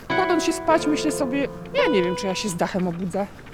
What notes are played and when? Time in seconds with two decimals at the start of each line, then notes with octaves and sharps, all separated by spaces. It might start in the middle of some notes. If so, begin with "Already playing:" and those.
0.10 F#3 E4 F#5
0.69 D#2 F3 A3
1.78 B4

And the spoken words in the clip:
kładąc się spać, myślę sobie, ja nie wiem, czy ja się z dachem obudzę,